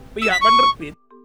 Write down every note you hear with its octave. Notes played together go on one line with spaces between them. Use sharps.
E6
B6
C#6